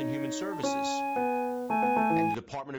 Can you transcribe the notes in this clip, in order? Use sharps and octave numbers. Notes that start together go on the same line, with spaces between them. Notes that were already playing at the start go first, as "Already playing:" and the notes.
Already playing: D#4 C#5
A5
C#4 G#5
B3
A3 G#5
B3
A3
E3